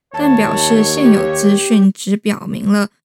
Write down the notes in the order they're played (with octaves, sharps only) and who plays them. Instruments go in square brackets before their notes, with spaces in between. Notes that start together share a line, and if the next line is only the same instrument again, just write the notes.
[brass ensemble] D#2 C#5 [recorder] A5
[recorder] G4